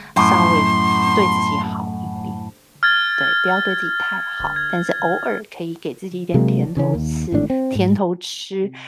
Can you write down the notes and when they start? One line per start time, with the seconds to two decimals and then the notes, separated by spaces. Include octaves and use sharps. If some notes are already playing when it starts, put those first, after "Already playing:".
0.16 F#2 A2 C6
2.83 F6 G#6 A6
4.56 G#6
6.34 C3 F#3 G#3 A#3
6.77 C#3 E3 C#4
6.95 D#2
7.32 G#1 A2 D4
7.50 C4
7.75 G#2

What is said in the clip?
稍微对自己好一点，对，不要对自己太好，但是偶尔可以给自己一点甜头吃，甜头吃，